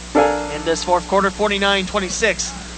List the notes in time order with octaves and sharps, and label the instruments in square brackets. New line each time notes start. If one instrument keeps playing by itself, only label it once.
[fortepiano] D4 A4 A#4 D5 F5 G#5